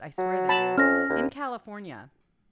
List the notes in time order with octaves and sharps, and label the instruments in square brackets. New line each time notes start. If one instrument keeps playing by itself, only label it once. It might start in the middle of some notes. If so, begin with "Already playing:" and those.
[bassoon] F#3
[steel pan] A5 B5
[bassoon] F2 [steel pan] C#4 [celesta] F6 A#6
[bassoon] D#2